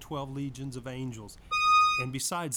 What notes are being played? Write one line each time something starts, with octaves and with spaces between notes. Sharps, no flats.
D#6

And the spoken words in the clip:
12 legions of angels. And besides,